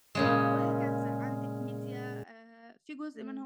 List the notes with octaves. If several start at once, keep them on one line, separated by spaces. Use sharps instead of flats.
A#2 C#3 G#3